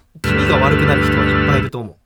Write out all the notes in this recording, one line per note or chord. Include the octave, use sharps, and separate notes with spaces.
D2 G2 A3 B4 E6 F6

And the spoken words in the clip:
気味が悪くなる人はいっぱいいると思う。